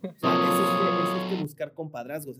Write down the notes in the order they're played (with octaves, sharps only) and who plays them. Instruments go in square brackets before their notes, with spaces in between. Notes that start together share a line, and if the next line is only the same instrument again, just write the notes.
[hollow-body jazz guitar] C3 F3 A#3 [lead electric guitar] F#3 A4 [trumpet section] F4 C#5 [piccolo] D#6